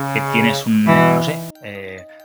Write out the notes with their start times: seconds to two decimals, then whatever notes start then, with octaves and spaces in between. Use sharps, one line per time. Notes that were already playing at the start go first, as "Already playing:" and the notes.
Already playing: C#3
0.86 B2 E3